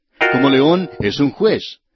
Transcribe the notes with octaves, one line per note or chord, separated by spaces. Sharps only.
F4 F#4 A#4 D#5 F5 G5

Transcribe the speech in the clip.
Como león, es un juez.